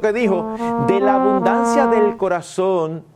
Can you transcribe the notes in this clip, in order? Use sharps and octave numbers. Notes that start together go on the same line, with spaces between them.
A3
A#3
C4
A#3